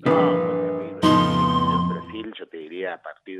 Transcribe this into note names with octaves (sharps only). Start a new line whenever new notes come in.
A#1 G2 E3 D4 B4 F5
F2 A2 C#3 F3 B3 D#4 C6